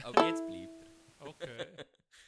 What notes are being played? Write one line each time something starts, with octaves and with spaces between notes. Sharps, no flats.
E4 A4